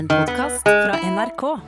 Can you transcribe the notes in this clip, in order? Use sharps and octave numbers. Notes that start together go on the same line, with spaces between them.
D#3
B3
G#3
E4